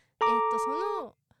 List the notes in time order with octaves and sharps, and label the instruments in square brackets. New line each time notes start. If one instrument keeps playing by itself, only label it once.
[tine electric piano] A4 A#5 D6